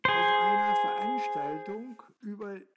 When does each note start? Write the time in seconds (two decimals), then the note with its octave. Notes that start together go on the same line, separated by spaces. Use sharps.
0.05 G#4 C5